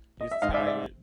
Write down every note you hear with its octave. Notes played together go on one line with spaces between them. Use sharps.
D#5
E5
G#2 D#5 F5
D5 E5
G#2
D5 E5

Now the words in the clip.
it's tired.